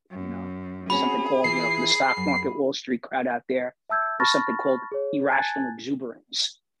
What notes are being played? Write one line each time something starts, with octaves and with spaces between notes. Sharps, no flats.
F#2
C4 C#4 F#4 G#4 B5
E3 E4 F4 C7
F#2
E5 A5 E6 G6 G#6
A5 B5 C#6 F6 A6 A#6
G#4 C#5
G#5 A5 F#6 G#6 A6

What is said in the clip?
you know, something called, you know, for the stock market, Wall Street crowd out there was something called irrational exuberance.